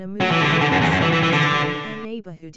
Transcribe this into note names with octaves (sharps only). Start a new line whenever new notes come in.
F#3
E3
D3
E3
D3
F#2
E2
F#2
E3
E3
E3
D3